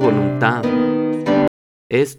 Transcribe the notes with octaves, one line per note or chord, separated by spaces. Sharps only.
C3 G3 D4
D#3 B3 D#4
D3 G3 B3 D4